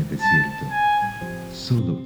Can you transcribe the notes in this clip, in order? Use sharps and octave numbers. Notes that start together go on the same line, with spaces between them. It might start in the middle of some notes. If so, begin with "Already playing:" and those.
A5
G#5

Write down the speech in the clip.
el desierto, solo